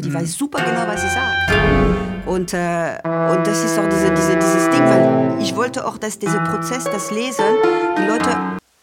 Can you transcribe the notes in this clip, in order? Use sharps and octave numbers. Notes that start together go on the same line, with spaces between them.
F3 F#4
F2 G5
D1 G1 A3 F4 G#4 F5
E3
D#2
G4
A2 C3 C4
E3
C#5
A4
F4
D#4
F#2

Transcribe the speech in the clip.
Die weiß super genau, was sie sagt. Und, äh, und das ist auch diese, diese, dieses Ding, weil ich wollte auch, dass dieser Prozess, das Lesen, die Leute